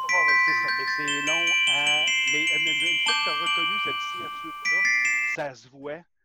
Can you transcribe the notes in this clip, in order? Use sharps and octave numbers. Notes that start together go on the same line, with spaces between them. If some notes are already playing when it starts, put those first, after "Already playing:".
Already playing: C6
B6 D7
G6 B6
A6
G6
A6
E7 G7
D7 F#7
D7 F#7
E7 G7
D7 F#7
C7 E7
C7 E7
D7 F#7
E7 G7
G7
D7 F#7
A5 D6 G6 E7 G7
D7 F#7
B6 D7
A6 C7
C7 E7